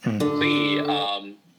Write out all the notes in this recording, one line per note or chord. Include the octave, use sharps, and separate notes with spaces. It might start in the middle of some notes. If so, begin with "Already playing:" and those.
D3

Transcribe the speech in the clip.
嗯所以啊、呃